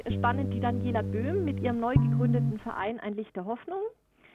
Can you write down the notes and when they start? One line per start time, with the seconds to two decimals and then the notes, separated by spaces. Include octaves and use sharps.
0.10 G2
1.95 C#3 A#3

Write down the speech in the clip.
spannend die Daniela Böhm mit ihrem neu gegründeten Verein Ein Licht der Hoffnung.